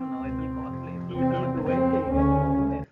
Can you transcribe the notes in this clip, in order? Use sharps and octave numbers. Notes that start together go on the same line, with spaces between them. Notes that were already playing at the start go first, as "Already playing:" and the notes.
Already playing: C4
C#2 B2
F2 C3
E2 C3 C4
F2 C#3 C4
D2 C#3 C#4